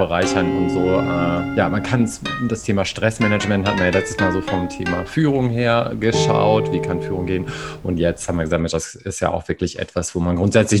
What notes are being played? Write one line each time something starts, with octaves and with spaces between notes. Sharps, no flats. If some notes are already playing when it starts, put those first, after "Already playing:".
F2 C3 C4 C#4 G4 F5
D#5
F4
F#4
A#4
E4
A4
D#4
C#4
G4
D#3 G4 A4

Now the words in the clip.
bereichern und so. Äh, ja, man kann das Thema Stressmanagement hatten wir ja letztes Mal so vom Thema Führung her geschaut, wie kann Führung gehen. Und jetzt haben wir gesagt, Mensch, das ist ja auch wirklich etwas, wo man grundsätzlich